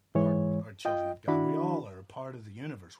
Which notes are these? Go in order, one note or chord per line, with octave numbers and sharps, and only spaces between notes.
G#2 E3 G#3 C#5
F4 D#5 G5
D#3 D4 E4 F#4 B5